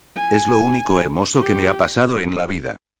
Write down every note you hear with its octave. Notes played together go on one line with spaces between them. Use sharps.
G#5
G4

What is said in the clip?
Es lo único hermoso que me ha pasado en la vida.